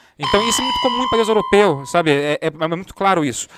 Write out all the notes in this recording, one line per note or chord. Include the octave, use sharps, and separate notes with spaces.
B5 C6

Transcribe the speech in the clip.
Então isso é muito comum em país europeu, sabe? É, é- é muito claro isso.